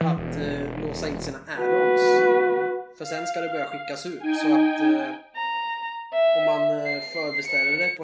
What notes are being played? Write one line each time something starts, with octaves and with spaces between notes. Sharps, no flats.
E3
E1
F#4 B4
F5
D#4 G5 G#5
A#5
E5
C7
C#7